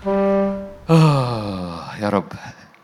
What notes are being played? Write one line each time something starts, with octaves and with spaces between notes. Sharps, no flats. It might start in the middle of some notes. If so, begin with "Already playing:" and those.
G3